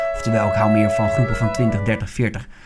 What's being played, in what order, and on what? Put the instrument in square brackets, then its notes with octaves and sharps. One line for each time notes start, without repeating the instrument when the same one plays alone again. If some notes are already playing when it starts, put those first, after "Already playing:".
Already playing: [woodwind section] C#5 E5
C#3
F#3
F#3
C#3
C#3
G4
F#3 A#4
F#3 B4
C#5
C#3 B4 D5